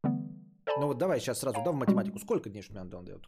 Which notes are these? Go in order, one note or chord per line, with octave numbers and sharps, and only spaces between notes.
D3 E3 G3 A3 B3
A4 C5 D5 G#5 A5 B5
C#5 F5 G5 A#5
G3 G#3 C#4 F#4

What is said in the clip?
Ну вот давай сейчас сразу, да, в математику. Сколько дней, чтобы мне надоел?